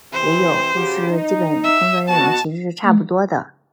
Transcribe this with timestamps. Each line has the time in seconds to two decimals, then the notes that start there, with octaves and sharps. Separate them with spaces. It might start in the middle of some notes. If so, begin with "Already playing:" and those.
0.13 C3 E3 C5
0.75 C#3 F#4 G4
1.10 D#4
1.64 E5
2.09 B2 B3 F#4 A5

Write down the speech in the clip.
也有，就是基本工作内容其实是差不嗯多的，